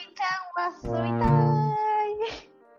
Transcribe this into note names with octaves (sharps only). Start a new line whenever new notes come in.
A#2 C4
D3 A#3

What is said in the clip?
wa sumitai.